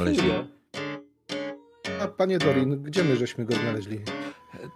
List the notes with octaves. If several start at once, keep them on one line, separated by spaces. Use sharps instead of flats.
E2 D3 F#3 A3
D3 G#3 C#4
D3 G#3 C#4
F#2 C#3 G#3
F#2 C#3 G#3
D3 G#3 D4
D3 G#3 D4
E2 C#3 G#3 D4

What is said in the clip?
znaleźli? A panie Dorin, gdzie my żeśmy go znaleźli? No